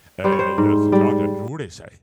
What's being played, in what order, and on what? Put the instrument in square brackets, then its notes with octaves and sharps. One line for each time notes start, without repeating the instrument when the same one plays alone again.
[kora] G3 C5
C#5
C5
G#2
G3